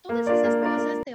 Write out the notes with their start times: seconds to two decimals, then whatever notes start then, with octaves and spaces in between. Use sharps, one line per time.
0.09 A#3
0.27 D4 F4 A#4 D5
0.44 A#3
0.62 D4 F4 A#4 D5
0.77 A#3